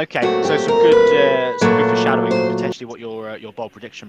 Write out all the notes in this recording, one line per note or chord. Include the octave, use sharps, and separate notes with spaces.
A#2 F#3 A3 C4 F#4
G4
A#4
B4
A#2 F#3 A3
C5